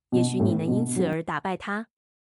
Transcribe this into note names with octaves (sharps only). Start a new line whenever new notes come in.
B2
A2
B2
F#3